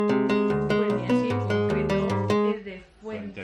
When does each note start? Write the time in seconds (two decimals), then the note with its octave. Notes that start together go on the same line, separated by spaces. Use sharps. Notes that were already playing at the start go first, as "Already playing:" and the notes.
Already playing: G#3
0.09 C3
0.30 G#3
0.50 D2
0.70 G#3
0.90 B1
1.09 B3
1.30 G#2
1.50 G#3
1.70 D#2
1.90 G3
2.10 G#2
2.30 G#3